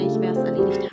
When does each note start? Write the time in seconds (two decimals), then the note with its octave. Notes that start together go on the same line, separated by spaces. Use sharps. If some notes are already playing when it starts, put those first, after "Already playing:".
Already playing: C#3 A3 D4 F4 G4
0.14 A3
0.36 C4
0.58 G3 F#4 G#4